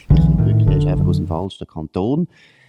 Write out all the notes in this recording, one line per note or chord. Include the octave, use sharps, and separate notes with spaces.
B1 D3 E3
A2 D#3
F#1 D3
F#2 D3